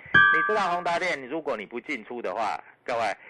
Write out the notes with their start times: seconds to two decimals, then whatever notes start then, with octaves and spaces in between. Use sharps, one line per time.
0.14 D6 G6 G#6